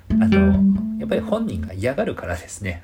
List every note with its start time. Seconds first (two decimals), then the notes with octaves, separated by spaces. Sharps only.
0.10 A3
0.32 G3
0.54 G3
0.75 A3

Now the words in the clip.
あのやっぱり本人が嫌がるからですね。